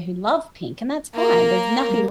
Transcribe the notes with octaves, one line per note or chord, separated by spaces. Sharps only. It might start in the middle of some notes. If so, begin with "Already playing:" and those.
A#3 A#4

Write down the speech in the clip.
who love pink, and that's fine. There's nothing mm-hmm.